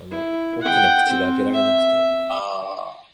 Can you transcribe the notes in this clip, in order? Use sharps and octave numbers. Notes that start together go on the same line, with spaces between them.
E4
F#5 G5
C4
E5